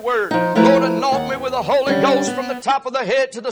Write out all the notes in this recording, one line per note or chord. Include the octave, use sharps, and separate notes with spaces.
F3 D#4
F3 A3 E4 B4 A#5
D#2 F#5
E2
D3 G3 C#4 D4
B3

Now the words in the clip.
word. Lord, anoint me with the Holy Ghost from the top of the head to the